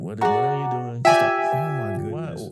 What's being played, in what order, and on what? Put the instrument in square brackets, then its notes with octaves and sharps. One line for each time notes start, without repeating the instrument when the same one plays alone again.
[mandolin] F#4 D5 [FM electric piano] G#4 F#5 A#5
[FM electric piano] F4 [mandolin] G4 D5 [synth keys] E5 G#5